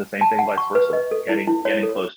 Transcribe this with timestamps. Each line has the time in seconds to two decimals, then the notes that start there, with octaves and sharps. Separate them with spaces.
0.21 A5
0.39 F#5
0.58 C#6
0.75 B4
0.93 D#5
1.11 A4
1.29 E4
1.47 E4
1.65 C#5
1.83 A4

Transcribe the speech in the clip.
the same thing vice versa. Getting getting close